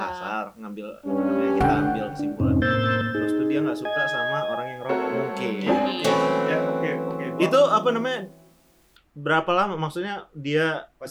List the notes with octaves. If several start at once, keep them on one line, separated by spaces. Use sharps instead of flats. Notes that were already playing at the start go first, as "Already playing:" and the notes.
G2 C#4
D3 F#5 G5
D4
F2 G#2 C3 C4 C#4 D#4
A2 A#3 C5 E6 G6 A6
D#4 G#4
D#5 G#5 G#6
A3 C4 F#4 A4 A#4 C#5
G#3 C4 D4 D5 G#5
E3 F#3 A3 C4 C#4